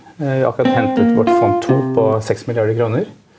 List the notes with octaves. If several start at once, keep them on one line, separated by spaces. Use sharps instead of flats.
C4
A#3
F4
C3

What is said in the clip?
Eh, Vi har akkurat hentet vårt fond 2 på 6 milliarder kroner.